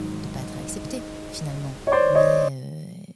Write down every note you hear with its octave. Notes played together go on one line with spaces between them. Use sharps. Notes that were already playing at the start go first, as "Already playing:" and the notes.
Already playing: G#2 D#3 F#3
C#5
C5 D5
C#5 D#5